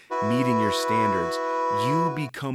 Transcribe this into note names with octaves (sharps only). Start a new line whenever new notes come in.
E4 F#4 B4